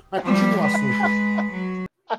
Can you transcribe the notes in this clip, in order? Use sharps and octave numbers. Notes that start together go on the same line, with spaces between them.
F3 G3
G#3 B4
F#3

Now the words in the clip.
Mas continua o assunto.